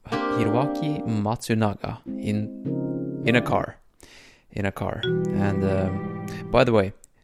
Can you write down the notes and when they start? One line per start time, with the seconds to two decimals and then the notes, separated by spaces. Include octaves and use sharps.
0.12 A#3 C4 D4 G4
2.06 G#3 C4 E4
2.65 C#3 F3 C4 D#4 A#4
3.23 D3 E4 G4 D5 F5
5.03 G#2 B2 E3 G3 F#4 G4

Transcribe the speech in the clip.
Hiroaki Matsunaga in in a car, in a car. And um, by the way,